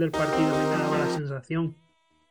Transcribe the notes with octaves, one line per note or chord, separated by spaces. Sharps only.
D#4 G4 A#4
C4
D#4 G4 A#4
F3
F3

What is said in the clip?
del partido a mí me daba la sensación,